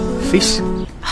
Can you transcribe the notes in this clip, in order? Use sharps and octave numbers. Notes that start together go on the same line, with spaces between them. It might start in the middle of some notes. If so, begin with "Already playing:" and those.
Already playing: F#3 A3
B3
C#4
A3
F#3